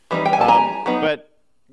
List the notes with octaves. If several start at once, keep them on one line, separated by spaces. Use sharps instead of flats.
E3 G3 C4 D#4
G5
G#5
A5
G#5 A#5
F#3 B3 D#4